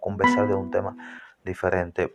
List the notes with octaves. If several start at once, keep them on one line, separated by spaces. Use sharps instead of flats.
G#3
B3 B5
E4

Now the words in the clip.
conversar de un tema diferente.